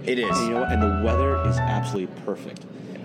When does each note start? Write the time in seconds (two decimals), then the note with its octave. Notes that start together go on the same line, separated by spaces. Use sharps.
0.23 C#6
0.30 F#3 E5 E6
0.55 F#5 F#6
0.68 E2
0.81 E5 E6
1.06 E2 C#5 C#6
1.31 E5 E6
1.44 B2
1.57 A5 A6